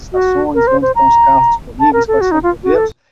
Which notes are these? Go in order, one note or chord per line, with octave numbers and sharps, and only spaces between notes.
F#4
A#4
C5
C5
A#5
A5
A#4
A4
F#4
D#4
F4
F#4
A4